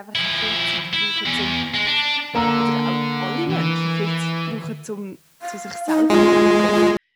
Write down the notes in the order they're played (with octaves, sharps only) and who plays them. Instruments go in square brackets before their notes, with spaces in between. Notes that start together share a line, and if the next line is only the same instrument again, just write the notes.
[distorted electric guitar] F3 E4
E4
E2
G#3
D4
[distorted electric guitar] D3 D4 [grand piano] A#3 A#5 E6
[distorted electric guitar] E3
[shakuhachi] F5
D#4
[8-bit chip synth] G#3 [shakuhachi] F4
[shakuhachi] F4